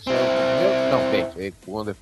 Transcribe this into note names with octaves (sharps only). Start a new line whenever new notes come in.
C4 E4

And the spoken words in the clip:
É o cotovelo? Não, peito. Feito. Bunda.